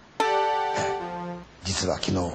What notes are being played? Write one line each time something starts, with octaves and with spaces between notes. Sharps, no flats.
G4 A4 D5 F#5
F3